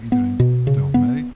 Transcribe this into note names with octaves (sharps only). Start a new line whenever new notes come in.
B3
B2
C#3
B3